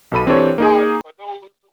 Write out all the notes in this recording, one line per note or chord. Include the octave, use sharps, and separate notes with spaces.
B1 B2 A4 B5 D#7
E3 C4 D4 G4 A4 C#5
A#3 D#4 G#4